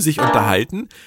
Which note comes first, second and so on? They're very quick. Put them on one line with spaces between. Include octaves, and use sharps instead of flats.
D4 A#3 E3